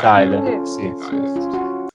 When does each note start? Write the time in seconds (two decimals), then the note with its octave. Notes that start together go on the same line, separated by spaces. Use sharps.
0.17 C#4
0.31 A4
0.46 F4
1.12 C#4
1.36 F4
1.54 F#4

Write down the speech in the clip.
Tyler, Sì, Tyler, sì.